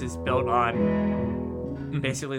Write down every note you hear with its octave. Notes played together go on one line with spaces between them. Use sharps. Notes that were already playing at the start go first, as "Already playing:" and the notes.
Already playing: E2
B2 F#3
E2 E3 G#3
B2 F#3
C#3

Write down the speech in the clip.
is built on basically